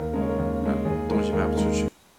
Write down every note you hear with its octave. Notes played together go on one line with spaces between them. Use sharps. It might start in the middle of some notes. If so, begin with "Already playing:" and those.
Already playing: D#2 A#4
C#3 G#3 A#4
C#5
A#4
D#2
C#3 G#3
D#2 G#4
D#3 G#3 A#4
D#2 A#4
D#3 G#3 A#4